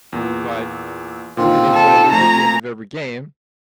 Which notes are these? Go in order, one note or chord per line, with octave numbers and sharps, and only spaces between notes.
E2 A#2
A#2 D3 D#3 C4 F4
A4
F3 A3 C4 G#5 A#5